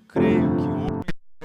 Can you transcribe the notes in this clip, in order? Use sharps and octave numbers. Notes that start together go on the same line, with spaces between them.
G1 F2 C3 F3 A3